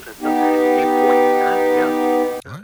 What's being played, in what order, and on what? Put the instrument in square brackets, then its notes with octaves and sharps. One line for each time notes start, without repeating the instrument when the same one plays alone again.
[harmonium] B3 D#4 G4